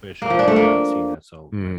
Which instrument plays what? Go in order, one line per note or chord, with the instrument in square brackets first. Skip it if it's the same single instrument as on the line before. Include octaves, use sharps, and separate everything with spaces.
[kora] A#3
F3
D4
A3
A#3